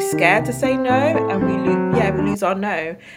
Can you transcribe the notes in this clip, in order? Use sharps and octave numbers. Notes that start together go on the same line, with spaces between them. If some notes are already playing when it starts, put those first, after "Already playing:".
Already playing: G4
D#3
C2
C4
A2
A3
C4
F#3
D#2
D4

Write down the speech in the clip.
scared to say no and mm. we lose yeah, we lose our no.